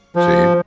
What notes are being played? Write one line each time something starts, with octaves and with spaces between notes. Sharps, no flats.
F3